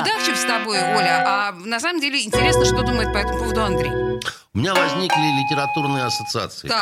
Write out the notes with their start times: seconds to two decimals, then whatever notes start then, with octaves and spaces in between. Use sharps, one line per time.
0.15 B3 F4 C5
0.73 E3 C4 F#5
2.33 B1 A2 F#4 B4 G#6
4.75 D3 A3 C#4
5.10 G5 G#5 A#5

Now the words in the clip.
кудахчем с тобой, Оля, а на самом деле интересно, что думает по этому поводу Андрей. У меня возникли литературные ассоциации, Так.